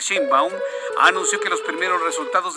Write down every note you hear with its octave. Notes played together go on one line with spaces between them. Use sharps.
C#5
C#5
B4
A4
G#4
A4
B4
G#4
A4
B4